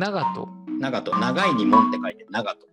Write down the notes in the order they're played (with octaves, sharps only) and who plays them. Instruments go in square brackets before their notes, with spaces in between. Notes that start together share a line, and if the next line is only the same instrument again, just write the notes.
[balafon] F#3 A#5 C6
B3 D#4
F#3 C6 D6
C6 D6
B3 D#4
B5 C#6